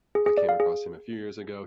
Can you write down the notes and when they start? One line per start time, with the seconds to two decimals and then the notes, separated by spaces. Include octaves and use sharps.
0.15 G#4
0.26 G#4
0.38 D5
0.49 F5
0.60 G#4